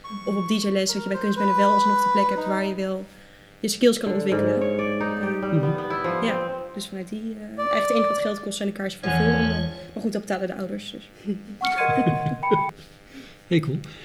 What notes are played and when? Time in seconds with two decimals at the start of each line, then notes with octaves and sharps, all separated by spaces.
0.04 C#6
0.89 A#4
1.14 C5
1.37 B4
2.37 D#4
4.06 D3
4.32 G#2
4.61 C#5
4.79 D5
5.00 D#4
5.23 G4
5.42 G3
5.63 B3
5.78 B3
5.90 E4
6.04 F3
6.28 C4
7.58 D5
9.03 E2 D3 F3 C#4 C#5
11.61 F#5 C#6 F6 C#7
11.78 A#4 D#5 F#5 C6 G#6 D#7
12.43 G5 B5 C#7